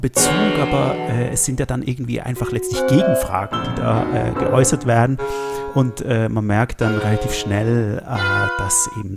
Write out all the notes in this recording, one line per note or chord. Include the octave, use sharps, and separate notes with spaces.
E2 B2 D3 F#3 G#4 C#5
F#4
C4 C5 G#5 F#6
C5 D5 E5
F1 A#1 D3 E6 G7
D#2 F#4
A2
A1 E2 D3 B4 C5 E6
C#3
G#2 A#4
F4 B4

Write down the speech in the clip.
Bezug, aber äh, es sind ja dann irgendwie einfach letztlich Gegenfragen, die da äh, geäußert werden. Und äh, man merkt dann relativ schnell, äh, dass eben